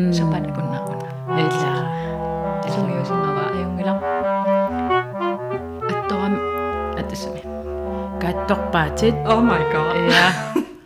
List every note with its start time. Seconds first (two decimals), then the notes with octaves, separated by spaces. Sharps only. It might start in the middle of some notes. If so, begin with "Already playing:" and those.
Already playing: C#2
0.15 G3
0.36 G3
0.60 E3
0.82 C3
1.05 C3
1.27 E3 F#4
1.50 E3
1.72 E3
1.95 C#2
2.17 E3
2.41 G3
2.63 C3
2.86 G3
3.09 E2 G4
3.32 B2
3.53 E2
3.77 G3
3.99 E2
4.22 G3
4.45 G3
4.68 E2
4.90 B2 F#4
5.12 G3
5.20 F4
5.35 B2
5.51 G4
5.58 E2
5.80 B2 A4
5.91 G#4
6.01 E2 G4
6.12 G#4
6.26 E2
6.49 E2
6.71 D2
6.94 G3
7.16 D2
7.40 D2
7.62 D2
7.85 G3
8.08 D2
8.30 G3
8.52 D2
8.75 D2
8.98 D3
9.20 D2
9.43 D3 A#4
9.66 D2
9.89 D2
10.11 D3
10.34 A3